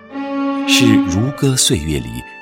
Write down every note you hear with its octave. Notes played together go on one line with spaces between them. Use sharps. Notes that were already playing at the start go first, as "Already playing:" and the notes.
C#4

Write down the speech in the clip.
是如歌岁月里